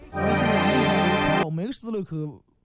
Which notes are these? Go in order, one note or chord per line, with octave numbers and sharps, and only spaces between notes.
F2 D3 G3 D#5 G5
A5 C6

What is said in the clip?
因为现在咱们绿化都挺好，每个十字路口